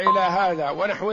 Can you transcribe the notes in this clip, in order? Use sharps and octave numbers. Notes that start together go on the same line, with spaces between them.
C6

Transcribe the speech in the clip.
إلى هذا ونحو